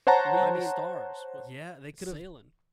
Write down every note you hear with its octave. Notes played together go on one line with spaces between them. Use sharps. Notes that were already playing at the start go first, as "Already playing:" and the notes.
C5 C#5 F#5 A5 A#5